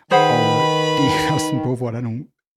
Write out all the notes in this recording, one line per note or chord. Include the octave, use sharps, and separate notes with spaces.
D#3 G#4 B4 C5 F#5 B5